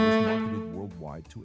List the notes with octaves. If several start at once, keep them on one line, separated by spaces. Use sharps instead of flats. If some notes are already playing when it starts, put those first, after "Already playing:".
Already playing: A3